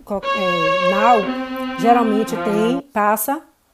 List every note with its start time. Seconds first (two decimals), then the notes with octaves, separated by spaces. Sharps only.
0.23 C#5
1.23 C4
2.30 F3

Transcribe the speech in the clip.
é, Now, geralmente tem, passa,